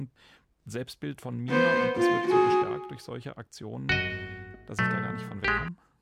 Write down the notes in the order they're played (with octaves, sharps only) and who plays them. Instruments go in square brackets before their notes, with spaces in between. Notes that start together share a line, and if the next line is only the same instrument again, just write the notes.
[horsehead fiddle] B3 C5
F4
F#4 G#4
[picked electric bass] G#1 F#2 [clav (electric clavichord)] F#4 D#5
[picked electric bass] B2 F#3 [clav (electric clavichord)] A3
[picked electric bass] A#1 [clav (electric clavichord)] G#3 G4